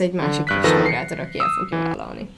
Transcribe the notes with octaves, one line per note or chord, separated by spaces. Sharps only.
D3
G2 F#6 B6
E2 D#3 F3 A4 B4 A#6
C7 C#7
D#6 E6
E3